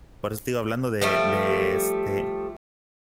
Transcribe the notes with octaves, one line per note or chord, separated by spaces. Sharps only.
F3 G3 A3